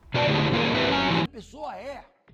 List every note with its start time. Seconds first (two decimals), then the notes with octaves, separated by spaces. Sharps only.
0.14 B2 F#4 D5 G#5 A5
0.27 D3 A3 E4 G4 G#4 C5
0.52 D#3 A#3 F4 F#4 G#4 A#4
0.74 G#2 C4 E4 G4 B4 E5
0.89 F#3 C#4 G#5
1.10 E3 F3 E4 F#4 G4